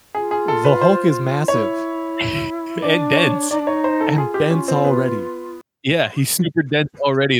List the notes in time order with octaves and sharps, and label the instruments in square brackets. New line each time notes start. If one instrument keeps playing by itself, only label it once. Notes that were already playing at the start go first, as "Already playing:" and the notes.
[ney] F4 [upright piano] G#4
[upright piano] G#4
A4
B4
C5
[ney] E4 [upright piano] C#5
[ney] D4 [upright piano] D5
[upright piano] C#5
[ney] D#4 [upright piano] D5
[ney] D4
[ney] D#4 [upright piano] C#5
[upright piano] C5
A4
[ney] F4 [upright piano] G#4
[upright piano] G4
C#4
C4
B3